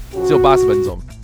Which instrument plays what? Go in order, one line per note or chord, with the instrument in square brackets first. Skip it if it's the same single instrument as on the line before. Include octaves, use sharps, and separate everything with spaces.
[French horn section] F#2 C#3 F3 F#4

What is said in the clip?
只有八十分钟。